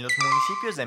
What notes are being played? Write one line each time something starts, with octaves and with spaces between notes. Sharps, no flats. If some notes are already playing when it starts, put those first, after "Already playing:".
B6
D6
C6